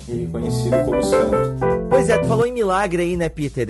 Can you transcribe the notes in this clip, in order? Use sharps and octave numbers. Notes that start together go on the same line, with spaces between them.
E2
B2 A3
D3 C5 E5
B4 D5
G3 D4
A4 C5
C3 A4 C5
F3 A3 G4 B4
E2 G4 B4
B4 D5
C3 F3 A3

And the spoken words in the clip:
E reconhecido como santo. Pois é, tu falou em milagre aí, né, Peter?